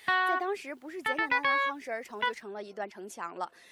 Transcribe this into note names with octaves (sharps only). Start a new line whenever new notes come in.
F#4
A4
A4
B4
C#5
B4